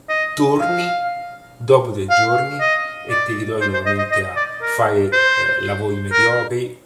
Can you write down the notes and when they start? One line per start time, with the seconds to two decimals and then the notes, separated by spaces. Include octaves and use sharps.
0.09 D#5
0.60 F5
2.10 F5
2.60 D#5
3.10 D5
3.61 C5
3.74 C5
3.86 D#5
3.98 D#5
4.11 D#5
4.36 D5
4.62 A#4
5.12 C5
6.12 A#4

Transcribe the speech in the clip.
torni dopo dei giorni e ti ritrovi nuovamente a fare eh, lavori mediocri,